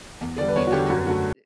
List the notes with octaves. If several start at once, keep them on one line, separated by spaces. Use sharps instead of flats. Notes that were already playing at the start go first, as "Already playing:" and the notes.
E2
D3 G3 D5
B4
E2 C#5
F#4
D3 G3 G4
F#2 F#4
D3 A3 F#4